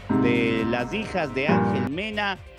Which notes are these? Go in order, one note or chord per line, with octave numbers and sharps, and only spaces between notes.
G#2 C3
G2 A#2